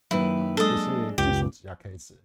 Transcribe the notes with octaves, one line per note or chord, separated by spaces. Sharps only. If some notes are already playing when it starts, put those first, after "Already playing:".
F#2 D#3 F#3 A#3 E4 B4
G#3 D4 A4 D#5
C#2 F#2 G4